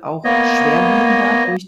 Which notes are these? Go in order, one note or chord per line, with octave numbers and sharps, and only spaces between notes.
A#3 B3 C#5 D#5